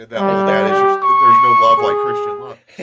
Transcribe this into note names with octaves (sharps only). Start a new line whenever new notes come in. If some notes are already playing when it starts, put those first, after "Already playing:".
G3
G4
C#6
G#4